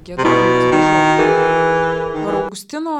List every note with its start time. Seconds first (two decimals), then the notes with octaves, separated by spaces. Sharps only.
0.18 C3
0.24 B2 E4 F#4
0.72 D#3
1.19 E3 G#4 A#4
2.14 D#3
2.26 E3